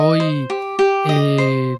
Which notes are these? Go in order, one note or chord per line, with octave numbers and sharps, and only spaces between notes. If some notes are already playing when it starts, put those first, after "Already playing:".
Already playing: D#5
C5
G4
G4
D#5
C5